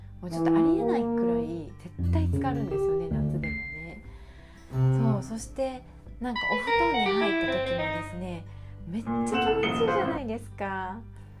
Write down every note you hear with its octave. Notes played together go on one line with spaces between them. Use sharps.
E3
A#3
F2
C#3
G4
D2
C7
C3
B5
B4
A#4
F#5
G4
E4
C4
C4
D#4
A#2
A#2 C4 A4 F#5 E7 F#7
C2 A4
D#1 A#1 D#6 C#7 G7
F4 B4 C5
A1 C4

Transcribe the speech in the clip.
もうちょっとありえないくらい絶対浸かるんですよね夏でもね。そうそしてなんかお布団に入った時もですねめっちゃ気持ちいいじゃないですか。